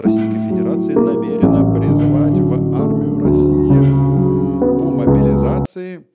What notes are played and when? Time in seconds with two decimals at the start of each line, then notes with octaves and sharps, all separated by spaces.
0.05 A2
0.50 F#3
0.96 A#3
1.42 A1
1.87 D3
2.33 F#3
2.79 A3
3.24 D2
3.70 C#3
4.15 F#3
4.62 B3
5.07 C#2